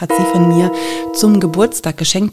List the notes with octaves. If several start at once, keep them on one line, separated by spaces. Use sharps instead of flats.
E4 A#4 B4 F5 B5